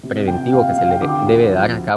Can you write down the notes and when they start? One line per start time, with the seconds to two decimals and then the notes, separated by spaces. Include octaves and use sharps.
0.03 C3
0.28 C3 G5
0.53 C3 F5
0.65 F5
0.77 C3 F5
0.90 G5
1.02 D3 D6
1.26 D2
1.51 F3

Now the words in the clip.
preventivo que se le debe dar a cada